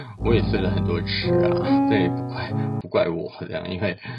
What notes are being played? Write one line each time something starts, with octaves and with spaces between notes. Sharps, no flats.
A1 G2
G2
B2 F3
C#4
B2
A2 C#3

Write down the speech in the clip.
我也睡了很多次啊。这也不怪不怪我这样，因为